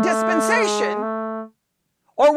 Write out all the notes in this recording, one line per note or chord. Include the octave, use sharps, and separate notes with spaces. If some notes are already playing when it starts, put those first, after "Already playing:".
Already playing: A3
G#3
A3